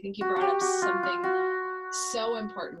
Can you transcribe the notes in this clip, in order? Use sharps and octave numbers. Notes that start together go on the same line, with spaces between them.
F#4
F#4 G4
F#4
F4
F4
F#4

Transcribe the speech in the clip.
think you brought up something so important